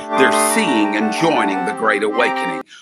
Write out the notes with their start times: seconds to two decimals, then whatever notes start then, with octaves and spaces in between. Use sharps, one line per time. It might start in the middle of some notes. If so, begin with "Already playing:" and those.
Already playing: A3 D4 G4
0.12 D6
0.16 C6 D#6
0.33 C6 D#6
0.49 A#5 D6
0.67 A#5 D6
0.84 G5 A#5
1.01 F#5 A5
1.17 G5 A#5
1.35 F#5 A5
1.47 A#5
1.51 C4 G4 F#5 A5
2.14 C6
2.18 A#5 D6
2.35 A#5 D6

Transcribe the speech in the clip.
they're seeing and joining the Great Awakening.